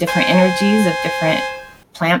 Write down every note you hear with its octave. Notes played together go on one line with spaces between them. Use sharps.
C5 G#5